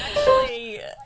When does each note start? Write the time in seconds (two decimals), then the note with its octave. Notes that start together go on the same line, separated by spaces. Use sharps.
0.16 D5
0.27 C5